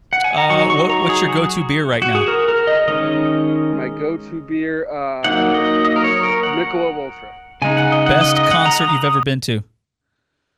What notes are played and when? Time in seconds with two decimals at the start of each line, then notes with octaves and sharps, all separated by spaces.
0.13 F#5
0.24 G#5
0.38 A#5
0.50 F#3 D#4 C#6
0.70 C#6
0.90 A#5
1.09 G#4
1.29 F#4
2.02 F#4
2.15 G#4
2.28 A#4
2.48 A#4
2.67 D#5
2.88 D#3 G#3 C#4 D#5
5.24 F#3 A#3 D#4 F#5
5.54 D#5
5.85 D#5
5.96 A#4
6.04 C#5
6.23 A#4
6.43 F#5
7.62 C#3 G#3 D#4 G#5
7.77 F#5
7.92 D#5
8.06 F#5
8.21 D#5
8.37 D#5
8.51 F#5
8.66 A#5
8.80 D#6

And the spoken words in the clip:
Uh, what what's your go-to beer right now? My go-to beer, uh, if Michelob Ultra. Best concert you've ever been to?